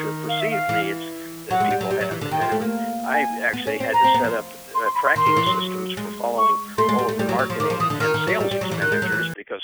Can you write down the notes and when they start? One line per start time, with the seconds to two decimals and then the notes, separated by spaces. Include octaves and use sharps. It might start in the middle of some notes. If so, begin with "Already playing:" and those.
Already playing: D#3
0.28 F5
0.40 E5
0.51 F5
0.69 E3
1.50 F#3 F#5
1.60 G#3
1.70 G3
1.81 F#3
1.91 G3
2.01 F#3
2.11 E3
2.21 D3
2.31 D#3 G5
2.41 F3
2.52 A3
2.61 A#3
3.13 G#5
3.53 B3
3.67 C#4
3.80 C4
3.93 B3 A#5
4.04 C4
4.14 B3
4.24 F3
4.75 C6
4.85 C6
4.95 B5
5.05 C6
5.16 D#3 C6
5.26 D#3
5.36 E3
5.46 F#3
5.97 G#3
6.38 C#6
6.78 A3 C6
6.89 G#3
6.98 G3
7.09 A3
7.19 G3
7.29 F#3
7.39 F#3
7.50 F3
7.60 D#3 D6
7.70 F3
7.80 E3 D#6
7.90 D3
8.00 D#3 F6
8.14 D#3
8.27 F#3
8.40 G3
8.51 G3
8.61 F#3
8.71 E3
8.81 D#3 F#6
8.92 G#3 G6
9.02 F#3
9.06 F#6
9.12 E3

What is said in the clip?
were perceived needs that people had. And I actually had to set up uh, tracking systems for following all of the marketing and sales expenditures because